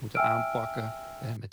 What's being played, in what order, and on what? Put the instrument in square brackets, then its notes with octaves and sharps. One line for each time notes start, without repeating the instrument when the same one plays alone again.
[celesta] E5 G5 G#5 E6 F6 D7